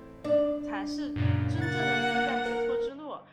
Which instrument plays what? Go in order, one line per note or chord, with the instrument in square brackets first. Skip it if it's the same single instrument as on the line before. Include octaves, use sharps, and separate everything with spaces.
[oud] D4
[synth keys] F#2 A#2 C#3
[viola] A#3 F#5 [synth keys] A6
[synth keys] A#4